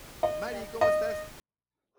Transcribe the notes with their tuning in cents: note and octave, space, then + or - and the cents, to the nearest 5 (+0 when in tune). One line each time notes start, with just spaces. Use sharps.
D#5 -30
D#5 -20